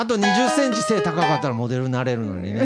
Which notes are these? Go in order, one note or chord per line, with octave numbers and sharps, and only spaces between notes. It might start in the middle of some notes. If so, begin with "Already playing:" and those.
B4 F#5 G#5
D#4
D#5
G#4
B4 G5 A5